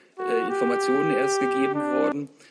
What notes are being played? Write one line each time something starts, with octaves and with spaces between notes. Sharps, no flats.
F#4
G4
D4